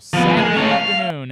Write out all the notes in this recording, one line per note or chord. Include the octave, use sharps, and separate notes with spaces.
F3 B3
G#3 G#4
A3 C#4
F5